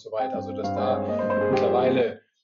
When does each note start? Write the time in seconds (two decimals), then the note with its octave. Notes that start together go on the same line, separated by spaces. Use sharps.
0.19 C4 G5
0.34 G2
0.49 C4
0.64 G2 F5
0.76 G#3 C5
0.85 C#5
0.93 C4
1.08 A#3 D#5
1.19 C5
1.23 G2
1.30 C5
1.37 G2 G#4
1.52 G2 G4
1.67 F3
1.81 A#3